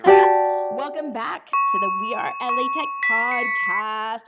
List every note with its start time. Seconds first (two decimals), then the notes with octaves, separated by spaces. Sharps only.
0.06 F#4 G4 D5 A5
1.53 C#6
2.49 C#6
3.03 B6
3.31 C#7